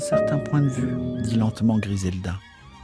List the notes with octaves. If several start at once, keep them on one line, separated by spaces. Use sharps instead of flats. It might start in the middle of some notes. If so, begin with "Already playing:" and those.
Already playing: D5
A#1 A2 F#3 D#5
F1 E2 B2 G3